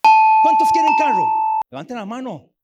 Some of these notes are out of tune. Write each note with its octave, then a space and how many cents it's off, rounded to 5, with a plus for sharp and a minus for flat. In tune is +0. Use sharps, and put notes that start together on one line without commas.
A5 -10
A#5 -15